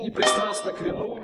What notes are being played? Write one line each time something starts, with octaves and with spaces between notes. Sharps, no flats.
D#5 D6